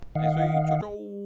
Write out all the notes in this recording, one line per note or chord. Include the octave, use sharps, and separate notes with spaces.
D#3 D#5 F5 F#5